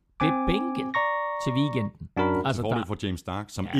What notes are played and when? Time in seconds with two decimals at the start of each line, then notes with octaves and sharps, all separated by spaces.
0.20 C4 G#5 D6
0.94 D5 A#5 C#6 A#6
2.17 F#2 D4 F#4 A#4 B5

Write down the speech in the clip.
Blev bænket til weekenden. Ja, altså, fordel der, for James Stark, som Ja.